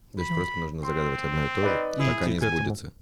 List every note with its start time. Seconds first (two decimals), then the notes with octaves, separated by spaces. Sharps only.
0.19 B5
0.83 C4 C6
1.63 D#4 B4 D5
1.99 E4 G#4
2.42 G#5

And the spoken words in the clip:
То есть Вот. просто нужно загадывать одно и то же, И пока не сбудется.